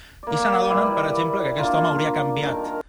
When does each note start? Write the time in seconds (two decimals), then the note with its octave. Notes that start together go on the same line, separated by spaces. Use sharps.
0.23 A#3 D5
0.70 G3 E4 B4 D5
1.59 A#3 D4 F4
2.46 D#3 A#4 A5
2.64 A#5